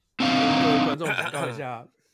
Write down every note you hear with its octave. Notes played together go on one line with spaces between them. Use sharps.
C4 D4 D#4 F5